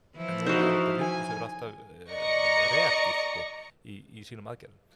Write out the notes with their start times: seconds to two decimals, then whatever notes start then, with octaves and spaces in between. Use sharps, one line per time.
0.16 E3 F3 E4
0.46 D#4 F#4 C5 F5 C6
1.01 G#5
2.11 D5 D#5 A#5 C#6 A#6 C#7